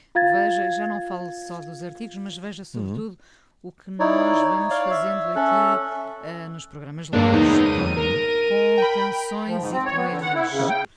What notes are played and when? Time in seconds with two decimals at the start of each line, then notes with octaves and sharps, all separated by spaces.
0.15 F4 F5 G#6 A6
4.00 D#4 E4 C#5 D5
4.71 C#5 D5 F5
4.91 E5
5.36 C#4 A4 E5 F#6
7.13 G2 G#3 A#3 D4 C#5
7.32 E2 D#4
7.66 D#7
7.98 A#4
8.78 G5 B5
9.45 F3
9.58 G#2
9.73 C4
9.85 C#5
9.97 B3
10.10 D3
10.22 F#5
10.34 E4
10.51 C#3
10.69 G5